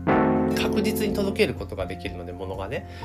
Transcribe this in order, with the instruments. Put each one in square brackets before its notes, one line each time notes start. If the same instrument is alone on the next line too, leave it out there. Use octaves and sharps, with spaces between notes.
[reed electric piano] D#3 A3 C4 F#4 A4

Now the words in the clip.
確実に届けることができるので、物がね。